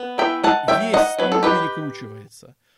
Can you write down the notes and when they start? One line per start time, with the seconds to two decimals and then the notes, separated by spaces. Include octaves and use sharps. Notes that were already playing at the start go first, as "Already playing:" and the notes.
Already playing: B3
0.18 E3 E5 G5
0.44 D#4 F#5 A5
0.68 F#3 E5 G5
0.93 D#4 D#5 F#5
1.18 F#3 B4
1.32 A4
1.43 D#4 G4 B4